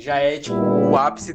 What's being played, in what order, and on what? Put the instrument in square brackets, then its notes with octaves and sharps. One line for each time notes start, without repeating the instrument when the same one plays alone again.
[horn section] A#2 G3 B3 E4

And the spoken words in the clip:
já é, tipo, o ápice